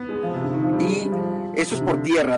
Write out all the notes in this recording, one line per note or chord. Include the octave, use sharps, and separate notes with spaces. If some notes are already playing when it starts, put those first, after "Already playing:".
Already playing: B3
G#3
F3
C3
D3
D#3
F3
G3
G#3
G3
F3
C3
D3
D3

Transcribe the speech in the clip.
Y eso es por tierra.